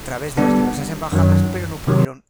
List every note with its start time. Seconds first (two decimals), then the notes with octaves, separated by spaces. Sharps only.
0.37 D3 G3 B3 D4
1.12 F#2 D#3 F#3
1.87 C3 D#3 F#3